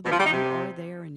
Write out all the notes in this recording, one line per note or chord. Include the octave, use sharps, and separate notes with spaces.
B2
F3
G3
D#4
C3